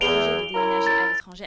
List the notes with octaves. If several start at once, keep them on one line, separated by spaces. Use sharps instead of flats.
E2 D7 F7 G7
C#4 E4 A#4
A6